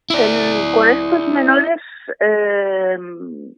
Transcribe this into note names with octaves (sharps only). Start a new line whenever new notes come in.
E4 D5